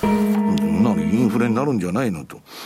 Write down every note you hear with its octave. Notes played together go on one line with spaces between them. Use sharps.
G#3 A3 A#4